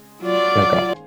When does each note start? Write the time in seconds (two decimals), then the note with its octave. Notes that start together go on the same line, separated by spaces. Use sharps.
0.22 F#3 F4 D5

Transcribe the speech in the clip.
なんか、